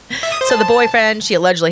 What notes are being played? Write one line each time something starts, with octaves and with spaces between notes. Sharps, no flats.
E5
D#6
C5
A5